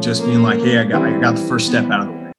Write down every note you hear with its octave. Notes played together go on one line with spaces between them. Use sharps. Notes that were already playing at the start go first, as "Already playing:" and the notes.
Already playing: F3 A3 C#4
A#3
E3 G3 C4 E4
B3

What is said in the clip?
Just being like, hey, I got I got the first step out of the way.